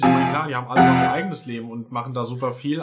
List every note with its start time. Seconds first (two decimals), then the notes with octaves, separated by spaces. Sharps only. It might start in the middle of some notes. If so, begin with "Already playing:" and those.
0.03 F2 C3 F3 G#5
0.76 F2 C3 F3 F#5